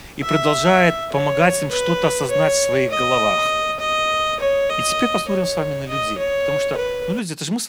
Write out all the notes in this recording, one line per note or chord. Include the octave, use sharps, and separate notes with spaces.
E5
C#5
B4
C#5
D#5
D#5
C#5
D#5
C#5
D#5
C#5
B4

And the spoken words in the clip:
и продолжает помогать им что-то осознать в своих головах. И теперь посмотрим с вами на людей, потому что, ну, люди, это же мы с